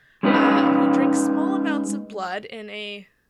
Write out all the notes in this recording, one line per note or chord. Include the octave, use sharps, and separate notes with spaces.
G#3 C#4 D#4 A4 B4